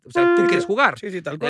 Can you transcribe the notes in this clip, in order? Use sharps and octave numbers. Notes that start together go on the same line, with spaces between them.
F4